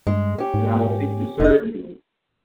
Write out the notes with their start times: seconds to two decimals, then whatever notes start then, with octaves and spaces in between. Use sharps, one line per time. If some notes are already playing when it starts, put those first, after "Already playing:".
0.07 G2 G#3
0.38 C#4 G4
0.54 G#2
1.40 F1 D#4 D#5